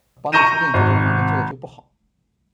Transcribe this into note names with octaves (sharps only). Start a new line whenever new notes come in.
A#5 C#6 G6 A#6 D#7 E7
G#1